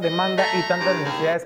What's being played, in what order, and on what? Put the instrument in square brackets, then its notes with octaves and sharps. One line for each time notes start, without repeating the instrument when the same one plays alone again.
[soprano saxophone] D#5
[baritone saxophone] A3 [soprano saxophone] A#5
[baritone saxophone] G2
[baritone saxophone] D#2 [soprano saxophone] G#4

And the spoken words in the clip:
demanda y tantas necesidades